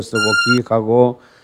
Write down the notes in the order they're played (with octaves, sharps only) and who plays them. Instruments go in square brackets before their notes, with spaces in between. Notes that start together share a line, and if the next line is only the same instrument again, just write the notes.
[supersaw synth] F6